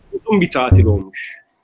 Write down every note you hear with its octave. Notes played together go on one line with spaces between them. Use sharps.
F#2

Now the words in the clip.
Uzun bir tatil olmuş.